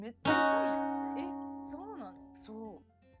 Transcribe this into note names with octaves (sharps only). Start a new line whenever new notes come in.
C#4 D#4 F#4